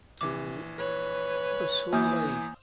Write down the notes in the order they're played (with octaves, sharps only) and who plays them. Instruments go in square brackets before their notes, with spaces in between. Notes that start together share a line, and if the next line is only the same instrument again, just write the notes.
[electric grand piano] A#1 E3 [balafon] D6
[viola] B4 C#5
[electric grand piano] E2 E3 [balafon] A#3 [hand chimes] G#5 D#6 G6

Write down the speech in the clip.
と、やっぱ将来